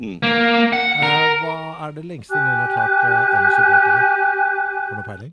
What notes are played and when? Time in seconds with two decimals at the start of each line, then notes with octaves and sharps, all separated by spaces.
0.23 A#3
0.73 F#5
1.03 A#4
2.30 G4 G#5 D6 F#6